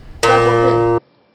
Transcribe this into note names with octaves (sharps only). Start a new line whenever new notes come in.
A#2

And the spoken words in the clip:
¿Sabe por qué?